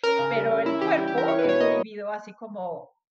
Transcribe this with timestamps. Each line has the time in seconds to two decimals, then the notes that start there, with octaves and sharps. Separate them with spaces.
0.03 C#4 A#4
0.19 C#3
0.35 G3
0.50 C#3
0.66 C#4 E4
0.81 E3 G4
0.97 G3 E4
1.08 G4
1.13 E3 A#4
1.28 E4 C#5
1.39 B4
1.44 B2 C#5
1.60 A#3 D#5